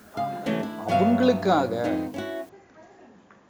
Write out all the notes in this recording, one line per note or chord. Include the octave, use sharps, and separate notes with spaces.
F5
E3 F#3 A3 B3 C#4
D4 E4
G2 F#3 B3 C#5 E5 F5
F2 B3 D#4
C#4 E4 F#4